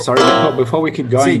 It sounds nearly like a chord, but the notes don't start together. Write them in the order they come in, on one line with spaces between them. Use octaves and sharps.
A#3 E4 C4 F#3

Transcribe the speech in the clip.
sorry, before before we keep going, sí.